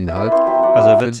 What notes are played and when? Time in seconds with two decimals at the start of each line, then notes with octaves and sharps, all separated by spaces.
0.08 E5
0.16 E4 B4 D5
0.32 C4 C5 E5
0.47 F#3 E5 G5
0.63 F#3 D5 F#5
0.78 E4